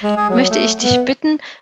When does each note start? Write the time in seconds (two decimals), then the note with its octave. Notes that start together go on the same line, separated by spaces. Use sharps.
0.03 G#3
0.17 G#4
0.29 F#3
0.50 A3
0.81 B3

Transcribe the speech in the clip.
möchte ich dich bitten,